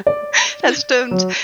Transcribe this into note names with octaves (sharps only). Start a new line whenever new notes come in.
D5
F#3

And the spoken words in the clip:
Das stimmt.